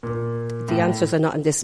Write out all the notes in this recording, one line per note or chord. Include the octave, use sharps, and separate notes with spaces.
A#2
A2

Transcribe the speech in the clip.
The answers are not in this.